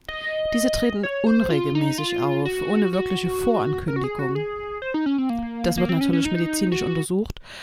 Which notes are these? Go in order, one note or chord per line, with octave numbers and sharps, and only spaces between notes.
D#5
C#5
C5
F4
D#4
F4
F#4
F#4
A#4
F#4
G#4
F#4
G#4
C5
D#4
C#4
C4
A#3
A#3
C4
C#4
C#4
D#4
F#4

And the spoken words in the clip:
Diese treten unregelmäßig auf, ohne wirkliche Vorankündigung. Das wird natürlich medizinisch untersucht,